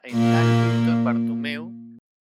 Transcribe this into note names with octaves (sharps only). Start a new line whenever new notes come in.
A#2 A#3